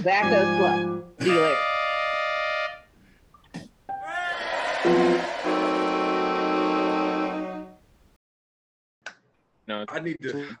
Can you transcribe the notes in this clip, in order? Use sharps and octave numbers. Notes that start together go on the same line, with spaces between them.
G#2 F3 G3 G#5 D6
D5 D#5 F5
G5
F3 F#3 B3 C4 F4 B4
F#3 A3 A#3 C4 D#4 F#4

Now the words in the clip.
Back up slow. See you later. No, I need to.